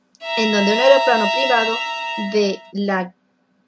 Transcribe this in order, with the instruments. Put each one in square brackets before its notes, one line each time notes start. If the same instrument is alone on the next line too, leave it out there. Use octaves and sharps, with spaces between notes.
[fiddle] E5 A#5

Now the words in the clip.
en donde un aeroplano privado de la,